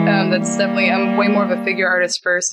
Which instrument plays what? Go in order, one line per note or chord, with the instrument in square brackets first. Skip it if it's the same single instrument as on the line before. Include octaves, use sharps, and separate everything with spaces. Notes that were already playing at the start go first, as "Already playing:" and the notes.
Already playing: [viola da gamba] E3 G#3
G3 A#3